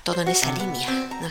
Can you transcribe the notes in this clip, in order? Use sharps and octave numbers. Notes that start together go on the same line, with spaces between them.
C5
F#4
C3
B3
C4
A#5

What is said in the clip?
todo en esa línea, no